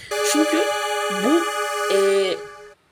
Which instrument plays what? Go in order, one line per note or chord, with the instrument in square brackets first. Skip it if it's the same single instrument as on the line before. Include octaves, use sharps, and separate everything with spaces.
[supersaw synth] G#4 D5 F#6